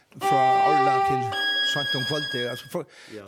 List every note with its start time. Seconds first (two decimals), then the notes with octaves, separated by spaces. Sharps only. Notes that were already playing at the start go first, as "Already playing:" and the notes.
0.21 G4
1.33 G#6